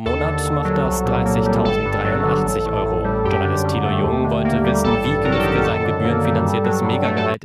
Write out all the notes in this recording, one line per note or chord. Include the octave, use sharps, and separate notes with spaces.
D#2 A4
D3
D#2
F#3
C2
A#2
A#3
G3
G1 A4
G2
F#3
D3
A1
A2
A1
G3
F#2 G4
D3
F#2
A3
D#2
D3
A#3
G3
A1 A4
G2
F#3 A#4
A4
G4
D#3 A4
F#2 A4
D3
A#3
G3
G2
F#3
G2
A3
A4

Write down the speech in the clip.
Monat macht das 30.083 Euro. Journalist Thilo Jung wollte wissen, wie Gnifke sein gebührenfinanziertes Megagehalt